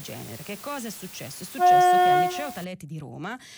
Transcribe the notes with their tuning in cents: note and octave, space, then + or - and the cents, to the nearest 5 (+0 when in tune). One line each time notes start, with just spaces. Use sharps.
F#4 -45